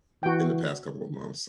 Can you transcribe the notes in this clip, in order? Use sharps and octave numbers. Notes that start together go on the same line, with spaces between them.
E3 F#4 G5